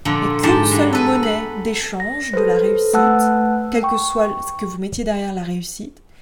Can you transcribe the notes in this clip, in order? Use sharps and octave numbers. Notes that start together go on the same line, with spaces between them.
A#2 D3 F3
G#2 G4 A5
G2 F#3
A4 B4 G#5
B5
A#6
A4 B4 C5
A3 B4 F#5 A5 E6 F#6
G5 C#6